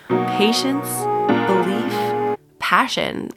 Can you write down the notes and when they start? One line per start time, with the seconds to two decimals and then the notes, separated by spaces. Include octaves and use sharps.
0.10 B2 F#3 A#3 D#4 F#4
0.70 F#4
0.99 G#4
1.29 A#2 G#3 B3 D4 F4 A#4
1.89 G#4